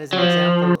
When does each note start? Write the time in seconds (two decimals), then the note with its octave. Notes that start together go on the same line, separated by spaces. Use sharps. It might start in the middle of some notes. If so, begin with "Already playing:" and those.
0.13 F#3
0.18 F3